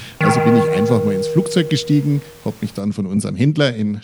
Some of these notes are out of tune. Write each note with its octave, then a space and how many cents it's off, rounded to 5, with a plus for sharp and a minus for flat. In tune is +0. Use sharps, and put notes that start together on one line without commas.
D#3 +25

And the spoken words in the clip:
Also bin ich einfach mal ins Flugzeug gestiegen, habe mich dann von unserem Händler in